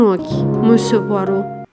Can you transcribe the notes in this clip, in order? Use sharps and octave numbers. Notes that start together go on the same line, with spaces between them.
D#4
C#3 G#3 C#4 F4
F#4
A#4
F5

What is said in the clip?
ochi, Monsieur Poirot.